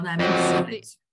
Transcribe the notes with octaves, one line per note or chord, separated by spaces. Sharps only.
F2 F#3